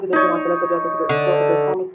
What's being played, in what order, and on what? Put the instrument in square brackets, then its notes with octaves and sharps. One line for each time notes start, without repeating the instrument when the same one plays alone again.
[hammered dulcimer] D#4 C#5
[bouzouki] D3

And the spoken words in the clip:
vida de um atleta de alta, de alta performance,